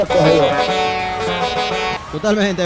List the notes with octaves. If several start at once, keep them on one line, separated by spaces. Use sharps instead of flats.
B3 D4
A3 C#4
D3
C#3
G#3 B3
F#3 A3
A3
F3 G#3
G#3 B3
G#3 B3
F#3 A3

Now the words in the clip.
acogedor. Totalmente,